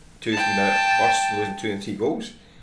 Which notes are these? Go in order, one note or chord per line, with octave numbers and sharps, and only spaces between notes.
G5 A5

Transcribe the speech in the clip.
two or three minute busts, losing two and three goals,